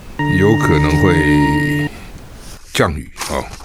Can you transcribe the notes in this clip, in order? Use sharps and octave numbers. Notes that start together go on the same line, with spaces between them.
D3 A#5